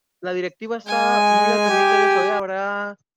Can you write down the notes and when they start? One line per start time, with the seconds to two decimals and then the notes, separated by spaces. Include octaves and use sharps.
0.87 G#3 G#5
1.70 G4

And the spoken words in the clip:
la directiva está muy al pendiente de eso, ¿eh? Habrá